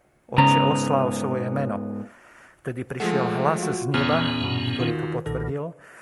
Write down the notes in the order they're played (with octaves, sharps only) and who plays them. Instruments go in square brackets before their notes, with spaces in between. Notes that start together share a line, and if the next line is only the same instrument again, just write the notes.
[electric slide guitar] G#2 B3 A#5 [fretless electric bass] C#3
[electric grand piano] F3 G#3 A3 [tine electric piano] F#5
[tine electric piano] F4 F#4
[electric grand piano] E2 [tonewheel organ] A#2 B3 C#4 [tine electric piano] F6
[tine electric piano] G2 B2
D#3 F4 F#4
[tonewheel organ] B1 A#2 [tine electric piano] D#3 A4